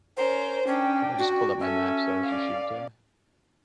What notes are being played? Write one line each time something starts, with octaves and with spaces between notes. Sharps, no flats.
C#4 A#4 C5
C#4 D4 G5
F#4
C#4 A4 E5
D5 F5